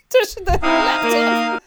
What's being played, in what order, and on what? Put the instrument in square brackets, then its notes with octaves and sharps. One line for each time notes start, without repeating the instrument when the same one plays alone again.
[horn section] C3 E4 [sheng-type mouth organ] D#4 F5 D#6
[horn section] A#3